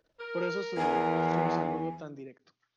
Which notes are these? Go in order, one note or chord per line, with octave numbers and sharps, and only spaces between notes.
A#4
E2 E3 F3 G#5